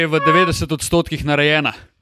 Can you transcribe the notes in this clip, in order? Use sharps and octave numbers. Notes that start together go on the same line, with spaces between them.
C#5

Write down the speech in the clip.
v 90 odstotkih narejena.